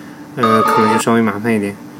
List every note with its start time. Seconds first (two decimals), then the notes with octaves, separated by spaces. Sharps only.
0.43 C#5 D5 D#6
0.65 A#3 A4